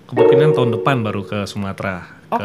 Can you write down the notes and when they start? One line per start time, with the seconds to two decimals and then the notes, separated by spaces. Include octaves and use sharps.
0.17 D#4 F#4 A4 A#4 C#5